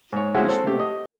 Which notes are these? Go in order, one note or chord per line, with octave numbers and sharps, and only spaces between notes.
G#2 C#5
F3 F#3 G#3 C#4 E4 F#4
C4 A4
A3 G4
D#5